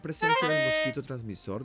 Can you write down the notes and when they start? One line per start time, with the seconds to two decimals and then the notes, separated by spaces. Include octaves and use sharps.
0.22 A4
0.28 A#4
0.35 C5
0.41 B3
0.48 D#4